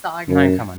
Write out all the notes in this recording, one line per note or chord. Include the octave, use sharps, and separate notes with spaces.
F#2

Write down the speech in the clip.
sagen. Nein, kann man